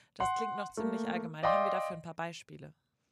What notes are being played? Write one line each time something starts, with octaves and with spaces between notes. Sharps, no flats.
F#5 C6
A3 A#3
D5 D#5 F5 G5 C6 D6